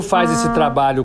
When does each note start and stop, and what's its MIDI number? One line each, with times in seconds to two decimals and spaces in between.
0.12 0.70 58